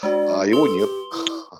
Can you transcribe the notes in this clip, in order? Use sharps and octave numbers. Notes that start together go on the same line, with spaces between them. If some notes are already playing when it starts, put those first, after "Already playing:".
G#3 D4 F#4 D5
A4 B4 C6 G7
G4
E4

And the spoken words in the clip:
а его нет.